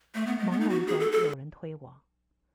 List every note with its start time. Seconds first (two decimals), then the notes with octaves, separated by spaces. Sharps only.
0.15 A3
0.27 B3
0.39 G#3
0.51 B3
0.60 D#4
0.70 F#4
0.87 G#4
1.00 A4
1.12 A4